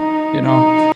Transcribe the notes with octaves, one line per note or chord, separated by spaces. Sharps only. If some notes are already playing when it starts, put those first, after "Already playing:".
Already playing: D#4
D#4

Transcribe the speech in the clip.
genau.